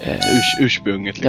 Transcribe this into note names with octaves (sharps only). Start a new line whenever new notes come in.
F#5